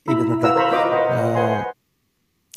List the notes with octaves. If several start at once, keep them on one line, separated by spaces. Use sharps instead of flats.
E4 A#5 B5 E6
F#4 B4 F5 A#5 E6
A#4 C5 F5 A#5 B5 C#6
F4 A#4 C5 D#5 D6
B4 C5 D#5 F#5
B4 C5 F#5 G#5 C6